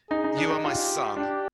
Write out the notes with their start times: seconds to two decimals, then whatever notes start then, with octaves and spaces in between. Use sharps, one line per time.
0.10 D#4 G#4
0.24 D#4
0.37 D4
0.50 D#4
0.64 F4 G4
1.17 D4 G4